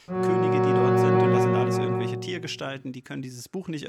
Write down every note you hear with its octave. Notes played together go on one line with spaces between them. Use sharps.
A#2 F#3